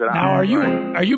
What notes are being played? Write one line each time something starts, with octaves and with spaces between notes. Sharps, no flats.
C#3
F3 G#3 C4